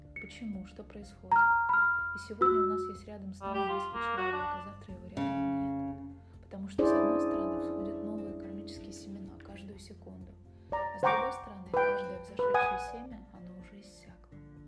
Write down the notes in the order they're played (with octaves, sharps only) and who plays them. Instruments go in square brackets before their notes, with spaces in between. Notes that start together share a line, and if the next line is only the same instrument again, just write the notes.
[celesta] C#7
A#5 F6
B5 F6
F#4 E6
[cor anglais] G3
G4
F4
A#3
F#4
D4
[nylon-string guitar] C#3
[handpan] C#4 D4 E4 G#4 C5 D5
[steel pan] D5 A#5
C5 F#5 G5 A#5 C#6 D6
B4 G5
B4
F#5 G#5 D#6